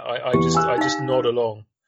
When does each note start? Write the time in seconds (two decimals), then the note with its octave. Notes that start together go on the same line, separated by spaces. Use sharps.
0.33 E2 G4
0.54 G#5 E6 F#6
0.78 D#4 F5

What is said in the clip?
I, I just I just nod along.